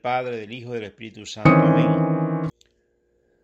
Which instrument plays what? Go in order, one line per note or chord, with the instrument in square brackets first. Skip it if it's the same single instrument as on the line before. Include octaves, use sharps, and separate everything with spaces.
[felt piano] D#3 E3 C4 C#4 D#6 C#7